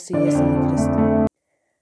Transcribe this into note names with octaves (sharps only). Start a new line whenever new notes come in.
D3 D5
F2
F2
A3
A3